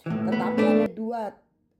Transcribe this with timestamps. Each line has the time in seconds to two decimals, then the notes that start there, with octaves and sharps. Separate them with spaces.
0.06 A2 E3
0.32 B3
0.58 A3 D4